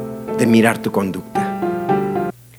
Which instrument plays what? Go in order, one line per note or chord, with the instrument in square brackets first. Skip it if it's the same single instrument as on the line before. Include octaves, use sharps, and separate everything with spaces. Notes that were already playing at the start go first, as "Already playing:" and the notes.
Already playing: [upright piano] D2 C3 A3 A4
A3 A4
G3 G4
F3 F4
D2 D3 G3 G4
F3 F4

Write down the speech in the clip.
de mirar tu conducta.